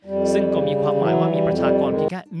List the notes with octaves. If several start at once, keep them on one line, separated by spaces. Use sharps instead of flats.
F2 G3
C#3
E3 F#3
G3
F2
G3
D#3 G#3